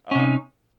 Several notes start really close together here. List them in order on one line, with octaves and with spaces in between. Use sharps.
C#4 C3 D#4